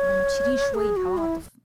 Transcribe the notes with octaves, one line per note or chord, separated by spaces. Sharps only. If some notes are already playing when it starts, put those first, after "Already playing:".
Already playing: C#5
G#4
F#4
E4